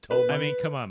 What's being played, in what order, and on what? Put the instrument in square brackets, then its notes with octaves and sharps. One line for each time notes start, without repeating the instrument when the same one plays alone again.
[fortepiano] B4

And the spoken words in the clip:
tow money? I mean, come on.